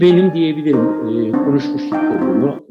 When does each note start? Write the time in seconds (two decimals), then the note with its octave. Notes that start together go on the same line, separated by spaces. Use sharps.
0.10 D5 G#5
0.73 D#4 A#4 C5
1.33 B3 C4 D4
1.92 D#4 F5 G5
2.19 C4 F4